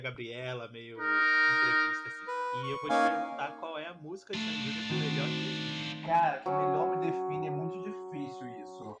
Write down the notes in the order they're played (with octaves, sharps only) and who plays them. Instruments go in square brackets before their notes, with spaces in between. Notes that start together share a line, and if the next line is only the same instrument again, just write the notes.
[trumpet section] D#4 A#4
[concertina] B4
C#6
A#3 C#4 D#4 F5 G#5
[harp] A3 [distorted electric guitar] D4 F4
[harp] D#3 C4 F#4
[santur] F#3 C#4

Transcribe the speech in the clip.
Gabriela, meio entrevista assim. E eu vou te perguntar qual é a música de Sandy Júnior que melhor te define. Cara, que melhor me define é muito difícil isso.